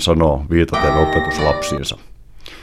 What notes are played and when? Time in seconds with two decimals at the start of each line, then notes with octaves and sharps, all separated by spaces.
0.74 D#2 E5 G5 D6 A#6
1.38 D5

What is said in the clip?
sanoo viitaten opetuslapsiinsa.